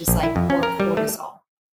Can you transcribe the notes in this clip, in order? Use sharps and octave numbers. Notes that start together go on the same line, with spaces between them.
A#1
E4
F2
C#4
A#4
G3
A3